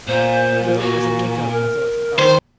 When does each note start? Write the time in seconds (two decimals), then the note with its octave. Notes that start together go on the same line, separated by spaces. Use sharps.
0.08 A#2 C5
0.80 F#4
1.48 A#4
2.19 D#3 C5